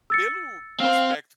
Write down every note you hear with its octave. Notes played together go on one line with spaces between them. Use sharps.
E6 A6 C#7
C4 C5 F5